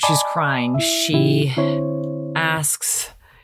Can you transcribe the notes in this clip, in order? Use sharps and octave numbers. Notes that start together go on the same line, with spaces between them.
D5 D#5 G#5 A5 B5 D6
E4 E5
A#2 E3 D#4 E4 G4
D3 C4 E4 C5 C#5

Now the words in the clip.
She's crying. She asks,